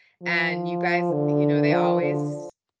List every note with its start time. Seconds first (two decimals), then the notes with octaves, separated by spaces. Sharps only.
0.23 F3
1.12 D3
1.72 F3
2.02 D3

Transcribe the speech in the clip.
And you guys, you know, they always